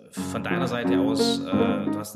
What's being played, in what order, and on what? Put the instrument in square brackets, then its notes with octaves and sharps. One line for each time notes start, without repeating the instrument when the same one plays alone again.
[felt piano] F#2 C#3
F3
F#2 C#3 F#3
A#3
G#2 D#3 C4
A#3
C4
D#4